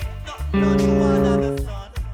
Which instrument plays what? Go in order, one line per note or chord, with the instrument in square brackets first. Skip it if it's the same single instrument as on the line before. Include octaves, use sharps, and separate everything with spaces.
[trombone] C#3 [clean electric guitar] G3